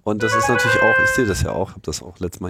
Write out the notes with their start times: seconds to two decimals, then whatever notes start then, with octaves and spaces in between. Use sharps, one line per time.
0.20 B4
0.32 C#5
0.43 G#5
0.55 B4
0.66 C5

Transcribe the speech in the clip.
Und das ist natürlich auch, ich sehe das ja auch, habe das auch letztes Mal